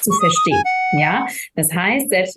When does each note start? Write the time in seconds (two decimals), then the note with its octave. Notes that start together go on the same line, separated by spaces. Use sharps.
0.10 C#6
0.20 D#6
0.35 D#6
0.51 G#5
0.65 F#5